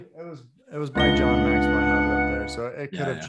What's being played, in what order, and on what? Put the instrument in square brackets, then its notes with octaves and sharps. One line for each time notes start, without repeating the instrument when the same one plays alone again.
[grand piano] C#2 A#6 G7 [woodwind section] B3 D4 F#5